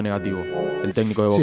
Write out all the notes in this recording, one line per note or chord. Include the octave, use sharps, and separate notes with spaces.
F2 F#4
D3 F3 G#3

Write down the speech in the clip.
negativo, el técnico de Boca.